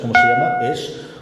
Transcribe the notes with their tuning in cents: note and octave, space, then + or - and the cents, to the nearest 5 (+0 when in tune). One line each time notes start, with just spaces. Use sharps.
F#5 -35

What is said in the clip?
como se llama, es